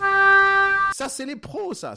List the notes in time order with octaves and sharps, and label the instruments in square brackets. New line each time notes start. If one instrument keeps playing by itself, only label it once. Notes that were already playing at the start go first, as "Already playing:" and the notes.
[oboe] G4